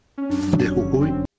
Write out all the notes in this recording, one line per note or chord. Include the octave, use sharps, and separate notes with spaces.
C#4
F#2 D4
F#3
G1 C#4
D3
C4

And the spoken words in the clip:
de Jujuy